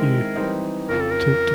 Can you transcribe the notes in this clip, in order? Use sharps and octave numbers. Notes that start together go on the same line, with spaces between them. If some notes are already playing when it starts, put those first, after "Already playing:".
Already playing: D#3 G#3 C4 E4 A#4
E3 G3 C4 D#4
F2 C#3 F3 A#4
A4
A#4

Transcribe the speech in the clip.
you to to